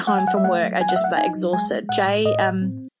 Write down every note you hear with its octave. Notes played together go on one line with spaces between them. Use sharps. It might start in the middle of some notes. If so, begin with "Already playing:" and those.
F#3 F#5
G#5
F#3 F#5
E5
A3 F#5
F#3
F#3 G#5
F#5
E5
A3 F#5
D#4 G#5
F#3
G#3 G#5
G#3
A2 F#5
A2
A2 D#5
A2
C4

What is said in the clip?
home from work, I just like exhausted. Jay um